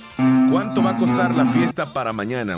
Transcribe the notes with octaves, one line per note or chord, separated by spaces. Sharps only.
C3
A#2
B2
C3
A#2
B2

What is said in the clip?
¿Cuánto va a costar la fiesta para mañana?